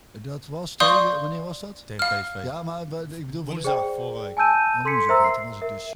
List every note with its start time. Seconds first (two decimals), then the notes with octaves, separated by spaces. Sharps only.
0.80 D5 F5 C6 C#6 D#6 G6
1.99 F5 F6
3.65 G#4 C5 D5 G5
4.37 G#5 A5 E6 G6 D#7
4.85 A4 C6 G#6 B6 C#7
5.09 A#4 C5 E5 A#5 C6 E6
5.24 C7
5.61 A#4 E5